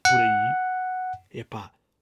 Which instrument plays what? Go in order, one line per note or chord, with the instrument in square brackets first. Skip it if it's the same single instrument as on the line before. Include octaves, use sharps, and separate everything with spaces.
[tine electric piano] F#5